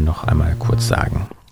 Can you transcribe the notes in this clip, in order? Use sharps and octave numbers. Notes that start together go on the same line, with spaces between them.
A#2
A#2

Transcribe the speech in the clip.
noch einmal kurz sagen.